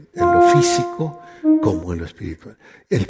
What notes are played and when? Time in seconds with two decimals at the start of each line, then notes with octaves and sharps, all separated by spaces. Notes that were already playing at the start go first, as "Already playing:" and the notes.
0.16 F4
1.44 D#4